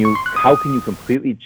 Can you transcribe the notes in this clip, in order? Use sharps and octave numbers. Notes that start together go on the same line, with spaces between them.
C#6
C6
F#6
D#6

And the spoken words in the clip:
you how can you completely